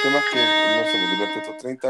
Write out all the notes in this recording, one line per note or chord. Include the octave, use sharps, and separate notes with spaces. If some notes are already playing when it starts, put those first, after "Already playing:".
Already playing: G#4
D#4
D#4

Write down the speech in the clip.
tema es que, no sé, pues, durante estos 30